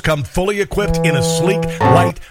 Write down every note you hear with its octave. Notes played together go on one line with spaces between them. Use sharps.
E3
E2 A2 C4 A5 A#5